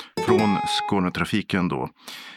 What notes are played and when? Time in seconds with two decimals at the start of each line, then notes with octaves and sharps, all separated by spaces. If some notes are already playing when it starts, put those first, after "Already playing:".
0.17 A4
0.28 F#4
0.38 G#4